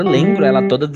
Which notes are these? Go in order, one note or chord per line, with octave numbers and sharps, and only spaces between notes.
F#4
E3
G3